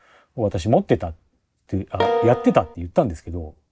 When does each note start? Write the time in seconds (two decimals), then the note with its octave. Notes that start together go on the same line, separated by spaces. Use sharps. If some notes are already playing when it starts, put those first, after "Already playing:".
2.00 A#3 B3 A#4 F5